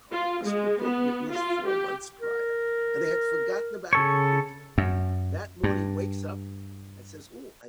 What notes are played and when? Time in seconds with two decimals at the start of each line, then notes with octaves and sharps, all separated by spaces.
0.12 F4
0.44 G#3
0.81 B3
1.31 F4
1.67 G4
2.21 A#4
3.93 C#3 A4 C#5
4.78 F#2
5.64 G2